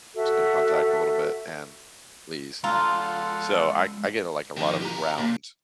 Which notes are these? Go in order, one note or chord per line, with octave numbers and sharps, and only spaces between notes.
F#4 A4 E5
G#3 F4 A4 D5 F5 F#5 A#5
F2 D#3
G4 A#5
A#2